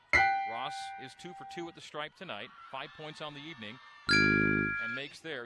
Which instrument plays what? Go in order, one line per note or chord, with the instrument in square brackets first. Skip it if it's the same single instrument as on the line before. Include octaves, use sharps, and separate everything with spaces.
[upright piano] G5 F#6 B6 C7
[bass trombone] G#1 [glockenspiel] F6 G#6 D7